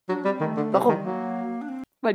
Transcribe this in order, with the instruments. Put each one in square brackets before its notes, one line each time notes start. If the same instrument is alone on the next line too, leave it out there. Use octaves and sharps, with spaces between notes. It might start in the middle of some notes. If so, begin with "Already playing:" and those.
[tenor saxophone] F#3 [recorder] D4
[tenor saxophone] G3 [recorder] C4
[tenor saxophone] D#3 [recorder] A3
[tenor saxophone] D3
[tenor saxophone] C3 [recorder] G3
[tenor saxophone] D#3
[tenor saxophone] F#3 [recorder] A#3
[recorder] D4
C4